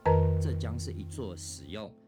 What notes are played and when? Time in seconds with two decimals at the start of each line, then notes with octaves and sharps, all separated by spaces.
0.06 F2 D#3 A#4 B4 A#5